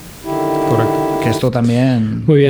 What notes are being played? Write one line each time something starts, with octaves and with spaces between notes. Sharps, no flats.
D3 D#3 E4 G4